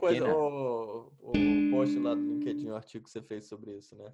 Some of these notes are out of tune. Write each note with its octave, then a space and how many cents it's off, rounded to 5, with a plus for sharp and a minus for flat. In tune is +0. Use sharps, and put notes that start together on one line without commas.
G#3 +0 D4 +0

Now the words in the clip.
Coisa, o, o post lá do LinkedIn, o artigo que você fez sobre isso, né?